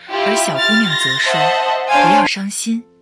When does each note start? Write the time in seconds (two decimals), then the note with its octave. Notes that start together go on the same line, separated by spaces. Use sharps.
0.11 E4 F4 G4
0.54 F6 A6
0.89 C6 A6 A#6
1.27 C5 D#5 E5 F#5 A5
1.88 D4 C5 C#5 F5 G5 G#5